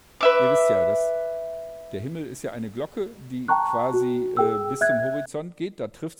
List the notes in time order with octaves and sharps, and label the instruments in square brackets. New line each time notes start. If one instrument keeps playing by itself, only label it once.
[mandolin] B4 E5 D6
[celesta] G5 A5 A#5 C#6 F#6
F#4
G#4 G5 E6
E5 F#6 G#6